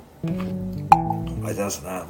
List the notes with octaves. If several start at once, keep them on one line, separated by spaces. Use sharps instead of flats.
E3
G1 F#3
G2 D3
G1
G2 D3
B1 E3
A2
B1
A2